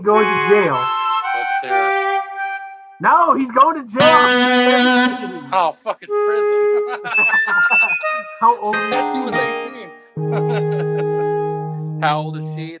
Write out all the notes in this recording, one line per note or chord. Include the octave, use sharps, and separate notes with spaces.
F#4 G#4 G#5 C6
A5 C6 E6
F#5 G5
G4 F5 G5 D6
G5 G6
B3
G#4
E7
A6
F6
E7
D#7
D#5
G#4 C5 D#5 G6
D4 F#5 G5 A#5
A#3 A#4 D#5 G5
D#3 G#4